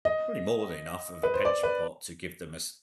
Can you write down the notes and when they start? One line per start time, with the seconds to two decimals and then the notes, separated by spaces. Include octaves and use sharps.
0.05 D#5
1.23 B4
1.34 C5
1.45 D5
1.63 B4